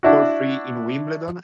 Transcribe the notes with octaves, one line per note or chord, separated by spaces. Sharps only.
D4 E4 F#4